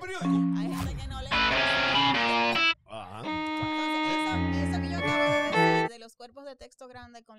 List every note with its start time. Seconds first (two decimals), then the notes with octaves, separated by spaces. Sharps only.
0.21 F3 C#4
1.32 A3 B4
1.51 C3 C#4
1.94 C#4 B5
2.14 A#2
2.56 E4
3.24 D#4
4.29 F2 C#4
4.98 D4 D5 C#6
5.52 E3 G4 A4